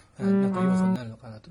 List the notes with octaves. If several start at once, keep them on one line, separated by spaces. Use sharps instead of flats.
G3
F#3